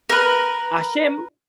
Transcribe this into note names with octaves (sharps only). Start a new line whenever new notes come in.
A#4 B4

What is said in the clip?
Hashem,